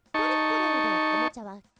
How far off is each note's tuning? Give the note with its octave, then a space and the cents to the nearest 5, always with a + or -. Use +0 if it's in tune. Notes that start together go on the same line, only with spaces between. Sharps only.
D#4 +0 A5 +0 C#6 +0